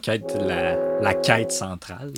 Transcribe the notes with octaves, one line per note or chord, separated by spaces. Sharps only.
E3 C4 F#4 G#4 C#5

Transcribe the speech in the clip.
qu'être la, la, quête centrale.